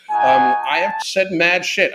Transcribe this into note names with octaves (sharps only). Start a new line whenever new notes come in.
A3 D#4 F#4 G#5
A5